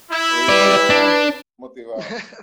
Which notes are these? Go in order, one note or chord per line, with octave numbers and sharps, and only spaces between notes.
E4
G4 B4 D5
D4